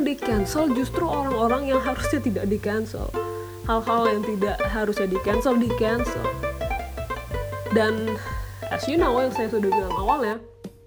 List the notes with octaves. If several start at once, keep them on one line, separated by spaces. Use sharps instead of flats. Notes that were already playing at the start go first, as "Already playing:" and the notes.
E4 G4 B4
F5
F5
C5
B4
C5
B4
C5
D5
C5
D5
D5
F4 A4
C5
C5
B4
C5
D5
D5
C5
C5
B4
C5
B4
C5
B4
D5
E4 B4 C5
C5
D5
E5
G5
F5
E5
C5
D5
B4
C5
B4
C5
B4
B4
C5
E5
D5
E5
E4 G4 B4 E5
F5
A5
A5
B5
A5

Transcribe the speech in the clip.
di cancel justru orang-orang yang harusnya tidak di cancel hal-hal yang tidak harusnya di cancel di cancel dan as you know yang saya sudah bilang awalnya